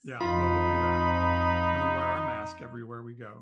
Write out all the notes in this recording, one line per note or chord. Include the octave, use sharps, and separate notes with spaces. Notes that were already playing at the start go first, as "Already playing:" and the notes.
F2 D#4 F4 B5